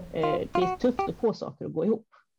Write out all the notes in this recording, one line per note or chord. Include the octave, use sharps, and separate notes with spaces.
F4
F4
F#4
G4